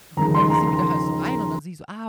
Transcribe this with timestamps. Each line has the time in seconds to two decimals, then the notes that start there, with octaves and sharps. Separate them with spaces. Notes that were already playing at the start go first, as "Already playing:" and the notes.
0.17 D#2 C#3 F3 G#3 D#4 A#5
0.34 C6
0.50 A#5
0.67 A#5